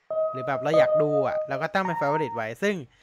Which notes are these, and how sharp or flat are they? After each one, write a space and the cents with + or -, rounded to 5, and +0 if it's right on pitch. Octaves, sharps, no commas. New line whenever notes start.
D#5 +30
D#5 -5
A#5 -15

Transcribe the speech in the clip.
หรือแบบเราอยากดูอะ เราก็ตั้งเป็น favorite ไว้ ซึ่ง